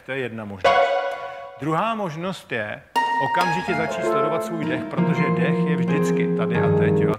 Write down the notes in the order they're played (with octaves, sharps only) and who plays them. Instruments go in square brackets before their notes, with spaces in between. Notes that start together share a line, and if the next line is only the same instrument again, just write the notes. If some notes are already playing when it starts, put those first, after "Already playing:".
[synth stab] B4 C#5 F5 F#5 C#6
[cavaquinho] A#5
G#5
[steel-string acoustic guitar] A3 [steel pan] F5
[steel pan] C5 C#5
F4 A4
[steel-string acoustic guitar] A#3 D#4 E4
[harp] E3 F3 A#3
C6
C4 G#4
G2 D#3 G#4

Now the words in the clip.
to je jedna možnost. Druhá možnost je, okamžitě začít sledovat svůj dech, protože dech je vždycky tady a teď. Jo. Já